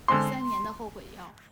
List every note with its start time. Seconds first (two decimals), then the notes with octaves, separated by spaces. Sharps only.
0.08 D3 G#3 C4 C6